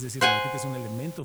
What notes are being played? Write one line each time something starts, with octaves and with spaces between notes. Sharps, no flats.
C5 F#5 G#5